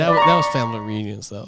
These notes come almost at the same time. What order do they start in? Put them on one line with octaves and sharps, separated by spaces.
D5 B5 A#5 C#6